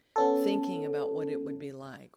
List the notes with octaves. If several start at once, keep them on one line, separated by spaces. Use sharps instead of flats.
B3 C#4 A4